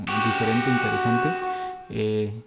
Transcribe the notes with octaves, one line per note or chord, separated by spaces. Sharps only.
F#4 G4